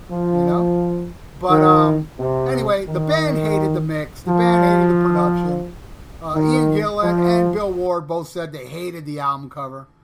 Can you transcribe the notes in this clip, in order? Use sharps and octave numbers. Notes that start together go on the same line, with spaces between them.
F3
D#3
C3
D#3
F3
D#3
F3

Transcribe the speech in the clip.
You know? But um, anyway, the band hated the mix, the band hated the production. Uh, Ian Gillan and Bill Ward both said they hated the album cover.